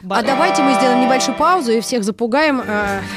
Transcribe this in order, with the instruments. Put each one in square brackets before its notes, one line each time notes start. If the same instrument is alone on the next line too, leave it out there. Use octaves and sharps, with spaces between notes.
[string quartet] E3 G3